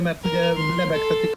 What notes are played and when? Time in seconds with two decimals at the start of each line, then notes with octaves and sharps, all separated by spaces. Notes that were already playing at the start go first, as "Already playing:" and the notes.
0.23 A#4
0.57 C6
0.93 A4